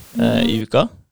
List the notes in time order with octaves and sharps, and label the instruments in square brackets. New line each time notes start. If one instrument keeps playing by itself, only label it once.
[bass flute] A#3